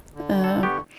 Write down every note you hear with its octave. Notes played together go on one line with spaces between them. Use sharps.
D3
A4
B3 G4 C#6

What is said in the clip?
Eh,